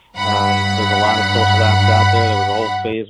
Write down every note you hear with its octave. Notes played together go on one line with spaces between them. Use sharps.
G2 F#5 B5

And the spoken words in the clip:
Um, there's a lot of social apps out there. There was a whole phase